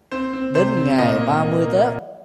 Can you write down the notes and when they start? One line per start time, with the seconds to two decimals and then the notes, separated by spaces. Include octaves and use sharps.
0.11 C4 C5
0.33 C4
0.55 C3 C5
0.77 C4
0.98 A#2 D#5
1.21 A#3
1.43 A#3
1.64 A#3